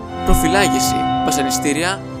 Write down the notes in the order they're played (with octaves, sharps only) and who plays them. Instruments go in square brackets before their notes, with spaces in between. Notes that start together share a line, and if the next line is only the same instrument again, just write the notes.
[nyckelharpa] C4 F#5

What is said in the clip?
προφυλάγηση, βασανιστήρια,